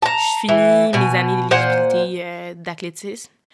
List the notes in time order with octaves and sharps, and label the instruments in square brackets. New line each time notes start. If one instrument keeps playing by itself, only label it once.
[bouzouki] A5 A#5
E3
B2 G#5
A#2 C5 F#5 G#5